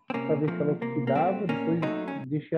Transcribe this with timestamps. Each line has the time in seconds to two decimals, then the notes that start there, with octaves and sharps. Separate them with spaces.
0.10 C4
0.14 C3 A#3 C#4
0.48 F3 A#3
0.51 A3
0.82 C3 A#3
1.07 A#3
1.15 F#3 A3 C4
1.49 A#2 A#3 C#4
1.82 F#3 A3 C4 D#4
2.08 C#4